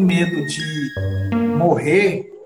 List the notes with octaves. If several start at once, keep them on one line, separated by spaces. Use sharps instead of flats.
A#6
G#6
G2
A#3